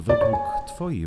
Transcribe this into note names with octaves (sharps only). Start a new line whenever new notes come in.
D5
C#5
G#5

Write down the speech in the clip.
według Twojej